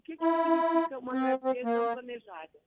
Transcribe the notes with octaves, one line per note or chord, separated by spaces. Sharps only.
E4
C4
C4
A#3